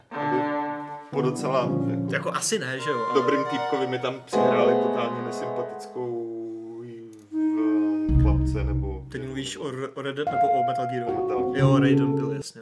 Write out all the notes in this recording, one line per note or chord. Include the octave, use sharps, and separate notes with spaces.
D3
D3 B3 E4
G3
A#2 D3 F3 C#4
A#4 D5 C6
F#5 A#5
G#3 A3 B3 G#4 C5
D#4
C2
F5
F#4
C4
C#3
A4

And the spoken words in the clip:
aby po docela jako, Jako asi ne, že jo? Ale dobrým týpkovi mi tam přihráli totálně nesympatickou v chlapce nebo... Teď nebo- mluvíš o, o Red Dead nebo o Metal Gearu? O Metal Gearu. Jo, Raiden byl, jasně.